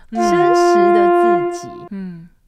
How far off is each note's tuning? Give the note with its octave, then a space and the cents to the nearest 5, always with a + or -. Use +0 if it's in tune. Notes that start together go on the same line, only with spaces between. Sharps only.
F4 +0